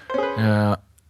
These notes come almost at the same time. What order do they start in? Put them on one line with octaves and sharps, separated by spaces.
C5 C#4 G#4 B4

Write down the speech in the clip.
eh,